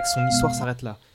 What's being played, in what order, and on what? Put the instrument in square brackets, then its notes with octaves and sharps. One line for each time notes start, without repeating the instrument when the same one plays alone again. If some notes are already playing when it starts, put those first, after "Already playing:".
Already playing: [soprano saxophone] F5
[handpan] B2 G#3 B3